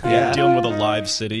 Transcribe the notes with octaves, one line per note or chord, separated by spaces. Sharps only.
F4
F4
D#4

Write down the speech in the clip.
Yeah. dealing with a live city.